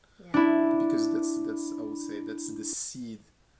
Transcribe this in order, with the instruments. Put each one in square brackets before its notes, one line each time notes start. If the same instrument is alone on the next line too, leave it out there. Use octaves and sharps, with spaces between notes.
[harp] D4 E4